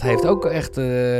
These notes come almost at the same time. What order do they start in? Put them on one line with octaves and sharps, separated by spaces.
G4 C5 B4 F4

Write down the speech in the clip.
heeft ook echt eh,